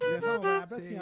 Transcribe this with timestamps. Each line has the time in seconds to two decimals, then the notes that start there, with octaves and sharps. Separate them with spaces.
0.01 B4
0.21 A#4
0.42 G4